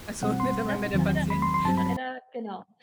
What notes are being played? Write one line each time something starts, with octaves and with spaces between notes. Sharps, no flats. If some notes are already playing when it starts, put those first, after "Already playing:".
B2 G3 C4 F#5
C6
E2 D#3 F#3 C4
B5
C6
C6
G2 F#3 C4 A5
B5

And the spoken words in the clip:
Also nicht einmal mehr der leider, Patient. Leider, genau.